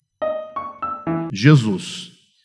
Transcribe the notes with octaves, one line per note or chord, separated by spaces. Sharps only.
D#5
C#6
E6
E3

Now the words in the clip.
Jesus.